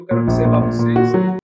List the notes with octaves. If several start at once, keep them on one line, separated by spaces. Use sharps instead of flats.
A#2
A#1
A#2
A#2
A#2
F#4
F#3